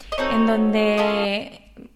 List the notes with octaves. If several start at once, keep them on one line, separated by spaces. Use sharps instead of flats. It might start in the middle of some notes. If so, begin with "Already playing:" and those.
D#5
C4 D#4 F#4 A4 C#5
C#4 F4 A4 D#5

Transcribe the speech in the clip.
en donde